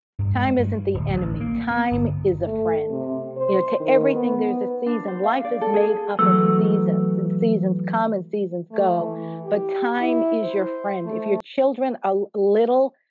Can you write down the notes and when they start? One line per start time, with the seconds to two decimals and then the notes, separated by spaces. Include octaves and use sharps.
0.19 G2
0.34 G#3
0.59 G2
0.94 D1
1.13 A1
1.40 A#3
1.71 B3
1.91 G1
2.45 A3
2.90 C3
3.37 C5
3.80 D#3
4.14 B3
4.86 D4
5.08 C5
5.24 F5
5.44 D5
5.61 A4
5.74 G#4
6.19 E3 F#3 A3 E6
8.72 A3
9.03 E3
9.45 G4
10.00 E4
10.42 C5
11.05 A3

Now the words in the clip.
Time isn't the enemy, time is a friend. You know, to everything, there's a season. Life is made up of seasons, and seasons come and seasons go. But time is your friend. If your children are little,